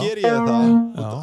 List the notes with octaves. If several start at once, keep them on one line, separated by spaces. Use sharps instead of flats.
A#3